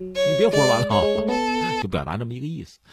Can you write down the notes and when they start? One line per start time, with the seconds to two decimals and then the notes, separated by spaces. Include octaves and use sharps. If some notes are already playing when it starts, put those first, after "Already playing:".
Already playing: F#3
0.15 C#5
0.53 G#3 D5
0.91 C#5
1.02 G#3
1.15 A3
1.28 B3 A4